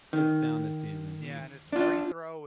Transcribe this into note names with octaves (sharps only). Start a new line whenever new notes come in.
D#3
D4 F4